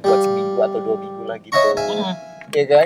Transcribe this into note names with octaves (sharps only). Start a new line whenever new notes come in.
G3 G4 F5
C#5 D#5 E5 F#5 A#5 C#6
E5 F5 G#5